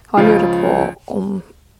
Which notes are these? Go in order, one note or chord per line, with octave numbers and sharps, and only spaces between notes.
C#2 C#3 F3 F4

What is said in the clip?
Jeg lurer på om